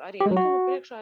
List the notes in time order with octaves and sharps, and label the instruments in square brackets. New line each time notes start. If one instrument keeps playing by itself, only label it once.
[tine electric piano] G4
G#3
F#3
F#4